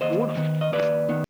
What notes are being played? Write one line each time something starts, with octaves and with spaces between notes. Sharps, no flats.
D#2 C5 D#5
D#3 B3
D#5
D#2 B4 D5
D#3 B3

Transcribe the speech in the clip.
At, Water.